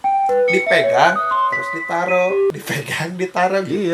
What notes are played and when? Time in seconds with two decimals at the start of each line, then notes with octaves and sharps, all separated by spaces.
0.04 G5
0.29 B4
0.48 C#7
0.66 E5
0.83 C#5
1.04 F#6
1.16 D#6
1.31 C6
1.52 B6
2.08 D#7
2.30 G4